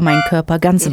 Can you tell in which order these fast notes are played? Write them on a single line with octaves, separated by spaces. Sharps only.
F5 D6 F#6